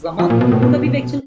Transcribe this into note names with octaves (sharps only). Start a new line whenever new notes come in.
F3
A#2
B2
A2
B2